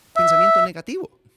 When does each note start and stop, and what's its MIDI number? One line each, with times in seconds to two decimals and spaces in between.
0.16 0.64 76